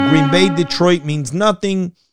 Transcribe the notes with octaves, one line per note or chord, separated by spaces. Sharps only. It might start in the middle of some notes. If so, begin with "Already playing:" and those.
Already playing: C#4